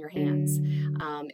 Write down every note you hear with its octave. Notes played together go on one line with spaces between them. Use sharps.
D3 F#3